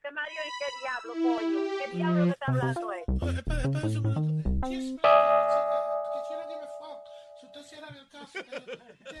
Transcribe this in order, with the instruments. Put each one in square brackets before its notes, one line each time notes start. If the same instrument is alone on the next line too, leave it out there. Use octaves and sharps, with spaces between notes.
[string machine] B5
E6
E4
G4
F3
[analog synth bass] C3
C3
F4
C2
F2
E1
C#3
A2
A2
D#3
C2
C4
[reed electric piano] D5 E5 G#5 D#6